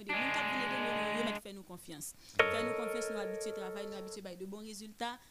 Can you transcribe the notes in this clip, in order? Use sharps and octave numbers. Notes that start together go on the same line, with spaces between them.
G#3 D4
A4 A#4 C#5 D#5